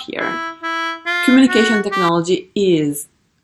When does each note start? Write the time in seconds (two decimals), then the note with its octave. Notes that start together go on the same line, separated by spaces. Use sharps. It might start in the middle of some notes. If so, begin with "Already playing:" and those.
0.19 E4
0.63 E4
1.06 F4
1.48 F#4
1.92 G4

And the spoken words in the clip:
here. Communication technology is